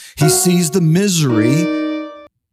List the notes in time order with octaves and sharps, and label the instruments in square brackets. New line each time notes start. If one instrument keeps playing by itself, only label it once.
[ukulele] F#4 F5
[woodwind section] D#4 [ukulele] A#4 [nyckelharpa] D5